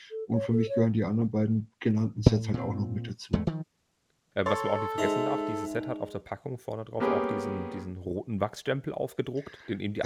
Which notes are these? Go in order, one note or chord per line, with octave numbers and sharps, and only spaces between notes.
A4
C#5
A4
C#5
A2
A#2 C4
E2 G#3 A3
D#3 F3
A4 C#5 C6 A6
G#3 D#4 C5 E5 A#5
G3 A#3 B3 C#4 G4 G#4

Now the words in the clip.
Und für mich gehören die anderen beiden genannten Sets halt auch noch mit dazu. Äh, was man auch nicht vergessen darf, dieses Set hat auf der Packung vorne drauf auch diesen, diesen roten Wachsstempel aufgedruckt, den eben die Ja.